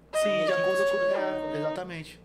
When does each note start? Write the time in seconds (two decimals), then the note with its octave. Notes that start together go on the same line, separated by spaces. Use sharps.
0.14 D#5
0.49 C#5
1.18 D#4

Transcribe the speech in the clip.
Sim, de acordo com. É, público, né? exatamente.